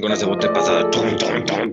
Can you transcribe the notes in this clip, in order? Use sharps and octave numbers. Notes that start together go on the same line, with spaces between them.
F3 D#5
F3
A3 D5
F3 G#4
F3 A4
A3
F3 G4
F3
E3
E3